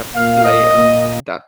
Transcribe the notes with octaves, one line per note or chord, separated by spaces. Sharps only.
A#2 A#3 F5
D#5
A#2 A#3